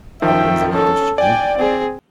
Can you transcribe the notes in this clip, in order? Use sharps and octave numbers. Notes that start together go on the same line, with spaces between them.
D#3 F3 E5 G5
C#4 A4
D5 G5 G#5
C4 G#4